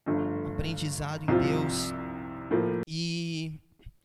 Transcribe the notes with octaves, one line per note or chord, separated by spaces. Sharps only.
G1 G2 F3 A3
C2 C3 F3 C4 F4
A2 F3 A#3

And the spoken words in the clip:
aprendizado em Deus. E